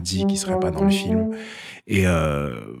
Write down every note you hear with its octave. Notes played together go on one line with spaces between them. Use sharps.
G3
F#3
G3
A3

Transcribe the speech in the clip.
dit qu'ils seraient pas dans le film. Et euh,